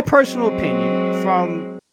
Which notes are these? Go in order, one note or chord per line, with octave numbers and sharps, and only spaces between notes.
F#3 G#3 C4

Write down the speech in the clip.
personal opinion from